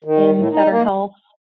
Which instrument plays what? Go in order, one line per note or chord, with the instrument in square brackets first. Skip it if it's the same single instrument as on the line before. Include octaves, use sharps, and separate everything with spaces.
[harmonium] D#3
A2
D#4
A#3